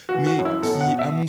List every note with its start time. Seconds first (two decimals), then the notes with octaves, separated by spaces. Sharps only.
0.09 F#4
0.14 E3
0.26 F#4
0.39 F#2
0.45 E4
0.62 B2 A4
0.81 F#5
0.87 B2
0.99 E5